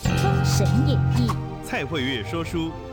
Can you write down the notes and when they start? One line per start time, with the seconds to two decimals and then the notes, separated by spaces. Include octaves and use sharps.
0.05 F1 D#2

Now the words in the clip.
《封神演义》。蔡慧月说书，